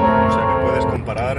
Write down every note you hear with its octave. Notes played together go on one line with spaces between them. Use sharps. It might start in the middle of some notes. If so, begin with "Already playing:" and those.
Already playing: A3 C4 A#4 C#5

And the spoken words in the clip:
O sea que puedes comparar.